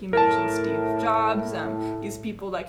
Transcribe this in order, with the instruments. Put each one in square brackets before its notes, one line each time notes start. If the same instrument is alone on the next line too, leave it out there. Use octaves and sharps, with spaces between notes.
[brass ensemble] A2 [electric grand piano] A#4 A5